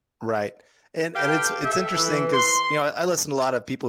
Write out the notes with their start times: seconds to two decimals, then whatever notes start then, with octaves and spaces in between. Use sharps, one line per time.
1.15 G4 A4 B4 F5 G5
1.64 A4 E5
1.96 E3
2.33 C6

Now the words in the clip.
Right. And and it's it's interesting because you know I, listen to a lot of people